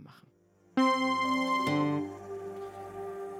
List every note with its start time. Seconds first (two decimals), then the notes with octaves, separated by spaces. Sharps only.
0.77 C4 C6
1.67 D3